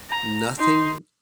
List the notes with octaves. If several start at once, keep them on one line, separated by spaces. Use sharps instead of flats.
A#5
D#4 C6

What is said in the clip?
Nothing